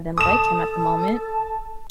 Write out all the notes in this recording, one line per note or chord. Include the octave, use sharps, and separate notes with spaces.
A4 A5 D#6 E7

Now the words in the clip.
didn't like him at the moment.